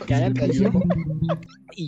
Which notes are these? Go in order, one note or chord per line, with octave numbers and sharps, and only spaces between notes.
B2 C4
C4
C4
G3
F#3
F3
E3
D#3
E3